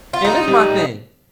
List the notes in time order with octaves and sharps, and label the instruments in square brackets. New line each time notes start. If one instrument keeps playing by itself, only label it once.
[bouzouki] F4
[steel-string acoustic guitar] G3 [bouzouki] D#4
[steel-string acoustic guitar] G3
A#2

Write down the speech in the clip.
and this is my thing,